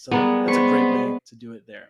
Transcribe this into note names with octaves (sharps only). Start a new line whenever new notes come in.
G3 G#3 B3 A#4
B3 C5 C#6